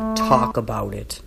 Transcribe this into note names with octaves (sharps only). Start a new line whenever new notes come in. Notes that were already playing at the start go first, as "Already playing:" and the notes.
Already playing: A3
C#6
B5